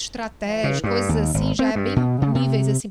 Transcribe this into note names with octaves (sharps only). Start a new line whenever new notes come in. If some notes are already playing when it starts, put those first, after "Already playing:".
C#3
G2
D#2
G#1
C4
G2
B2
C#3
C3